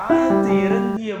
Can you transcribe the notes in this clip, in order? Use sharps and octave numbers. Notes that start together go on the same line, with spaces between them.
E4
G3
G3
G3